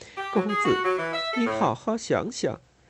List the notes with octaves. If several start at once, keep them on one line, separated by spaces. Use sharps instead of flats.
G4
F#3
G#4
F#4
F#3
E3
E5
A4
A2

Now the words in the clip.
公子。”你好好想想，